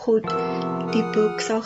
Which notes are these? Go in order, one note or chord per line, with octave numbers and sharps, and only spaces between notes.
C3 F3 A3 B3 A#4 E6
G#4 F#5 D#6 F6